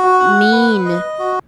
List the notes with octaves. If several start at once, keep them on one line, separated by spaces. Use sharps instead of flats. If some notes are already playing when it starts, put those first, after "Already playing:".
Already playing: F#4
F#5
B4
D#5
F#4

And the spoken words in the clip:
mean